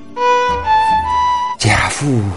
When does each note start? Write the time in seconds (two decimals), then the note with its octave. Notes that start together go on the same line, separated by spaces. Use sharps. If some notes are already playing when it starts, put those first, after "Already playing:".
0.19 B4
0.66 A5
1.06 B5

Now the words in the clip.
夫